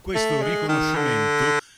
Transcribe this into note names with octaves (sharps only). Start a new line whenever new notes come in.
A3
G#3
D#3
D3